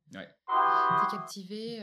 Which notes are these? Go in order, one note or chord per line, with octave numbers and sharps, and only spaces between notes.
E4 F#4 G4 B4 C6 D#6